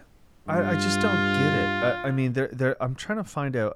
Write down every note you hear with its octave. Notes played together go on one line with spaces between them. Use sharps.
G2 F4